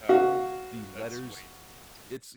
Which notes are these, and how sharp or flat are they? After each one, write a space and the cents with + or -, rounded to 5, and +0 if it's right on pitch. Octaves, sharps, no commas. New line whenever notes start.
F#4 +5 F5 +0